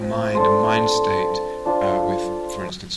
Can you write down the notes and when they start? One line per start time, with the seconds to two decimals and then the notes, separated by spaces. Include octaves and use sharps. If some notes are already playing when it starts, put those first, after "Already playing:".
Already playing: F3 C4 F4
0.35 D4 A4 C5
1.66 D4 F4 C5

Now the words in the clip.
mind and mind state uh, with, for instance,